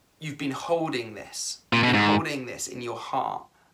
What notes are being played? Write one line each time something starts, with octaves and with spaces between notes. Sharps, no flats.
A#2
B2
G#2